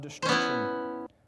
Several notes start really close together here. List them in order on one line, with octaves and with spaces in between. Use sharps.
C5 C#4 B3 E4